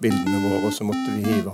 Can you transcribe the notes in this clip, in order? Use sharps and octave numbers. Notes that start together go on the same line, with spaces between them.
C4
D4
C4
A#3
A3